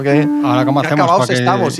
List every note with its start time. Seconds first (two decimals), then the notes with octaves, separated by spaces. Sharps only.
0.11 D4